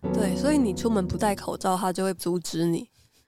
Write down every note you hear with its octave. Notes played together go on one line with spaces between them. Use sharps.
D#2 A#2 F#3 B3 C#4 A4